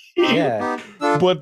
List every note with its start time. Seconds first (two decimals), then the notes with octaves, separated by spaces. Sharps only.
0.18 C4 D#4 G4
0.60 B3 D#4 G4
1.01 D4 F4 A4 E6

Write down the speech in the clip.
Yeah. But